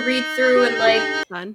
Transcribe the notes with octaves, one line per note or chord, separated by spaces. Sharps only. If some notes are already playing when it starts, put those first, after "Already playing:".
Already playing: D#4
G4
A4
G4